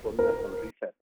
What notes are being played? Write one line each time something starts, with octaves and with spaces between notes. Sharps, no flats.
A#4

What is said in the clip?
con una sonrisa.